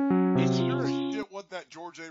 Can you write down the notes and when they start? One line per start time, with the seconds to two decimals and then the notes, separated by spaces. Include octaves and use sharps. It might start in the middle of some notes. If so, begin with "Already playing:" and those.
Already playing: C#4
0.10 F#3
0.35 C3
0.60 F4
0.84 C#4